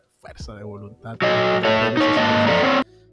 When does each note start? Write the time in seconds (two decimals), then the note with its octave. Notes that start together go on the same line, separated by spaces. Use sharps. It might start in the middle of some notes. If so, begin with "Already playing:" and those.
1.22 F#3 D#5
1.65 A3 A4 C#5
1.97 D#4 C#5
2.16 G#2 A#3 D#5 A5
2.47 F2 A4 D5 A#5
2.62 B3 C4 C#5